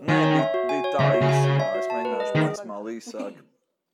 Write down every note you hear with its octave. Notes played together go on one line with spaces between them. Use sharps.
D#3 G#5
C#5
E5
F#4
G#5
C#5
C#3 E5
F#4
C#3
G#5
C#5
E5
F#4
A5
B4
D#5
D#3 G#4